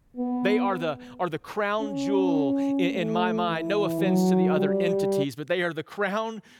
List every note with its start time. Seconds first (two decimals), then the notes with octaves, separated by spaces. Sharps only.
0.17 B3
1.82 C#4
2.92 A3
3.47 E3
4.02 F#3
4.57 G3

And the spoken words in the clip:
They are the, are the crown jewel in, in, my mind. No offense to the other entities, but they are the crown